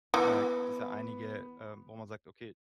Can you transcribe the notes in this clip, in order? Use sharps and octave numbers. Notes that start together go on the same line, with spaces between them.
E3 B3